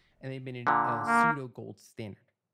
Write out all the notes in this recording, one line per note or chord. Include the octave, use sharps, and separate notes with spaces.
A#2 D3
A#3